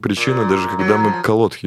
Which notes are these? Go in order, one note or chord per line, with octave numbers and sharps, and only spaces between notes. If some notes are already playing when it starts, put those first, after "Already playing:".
A#2
F#3
F3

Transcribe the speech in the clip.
причины, даже когда мы колодки